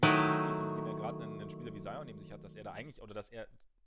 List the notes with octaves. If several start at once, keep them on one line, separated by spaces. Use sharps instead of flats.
D#3 F#3 A3 D#4 E4